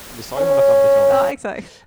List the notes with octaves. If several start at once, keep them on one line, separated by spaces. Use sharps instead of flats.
C#4